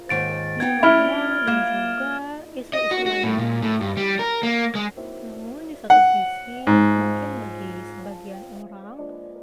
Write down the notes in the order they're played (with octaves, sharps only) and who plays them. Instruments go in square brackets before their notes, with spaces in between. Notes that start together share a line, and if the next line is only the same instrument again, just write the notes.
[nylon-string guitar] D#2 G#2 D#3 [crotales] A6 D7
[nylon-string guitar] B3 D#4 G5 [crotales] G#6
[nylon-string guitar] C#4 [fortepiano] E4 [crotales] F6 F7
[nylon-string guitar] A#3 [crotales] G#6 E7
[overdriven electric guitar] D#5
F#4
F#4
A2
A#2
A2
G2
G3
A#4
A#3
G#3
[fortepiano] F#5
G#2